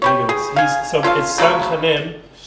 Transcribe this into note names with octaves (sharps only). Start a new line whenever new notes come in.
G4 B4 C#5
G#4
F5 G#5
C#4 F4 A4 F5
C#3 F#3 A3 B4